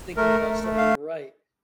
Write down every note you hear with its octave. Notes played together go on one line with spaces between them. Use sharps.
A3 A#4
A3
A3
F5